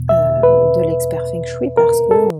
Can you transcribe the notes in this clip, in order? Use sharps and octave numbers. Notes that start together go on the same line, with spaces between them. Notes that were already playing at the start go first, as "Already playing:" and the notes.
Already playing: E2 B2
E5
B4
A#4
A4